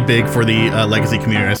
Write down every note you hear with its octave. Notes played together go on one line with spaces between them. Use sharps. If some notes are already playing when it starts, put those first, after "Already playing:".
Already playing: D2 D3 G3 C4
D2 D3 G3 C4
D2 D3 G3 C4
D2 D3 G3 C4
A2 E3 B3